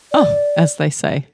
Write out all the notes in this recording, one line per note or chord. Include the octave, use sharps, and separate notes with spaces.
D5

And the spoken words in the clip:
Oh, as they say.